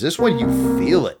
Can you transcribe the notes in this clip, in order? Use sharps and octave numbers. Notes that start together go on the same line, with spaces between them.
A#3
C2
A#3